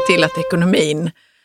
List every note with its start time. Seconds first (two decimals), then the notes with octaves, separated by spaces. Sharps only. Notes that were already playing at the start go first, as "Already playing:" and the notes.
Already playing: C5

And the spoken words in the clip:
till att ekonomin